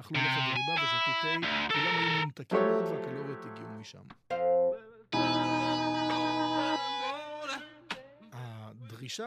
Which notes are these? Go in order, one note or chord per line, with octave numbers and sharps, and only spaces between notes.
C3
G#5
E4
D2
A4 A#4
F3 F#3 A3 G4 A4 C#5
F2 C5 F5
E1 D#4 E4 B4 G#5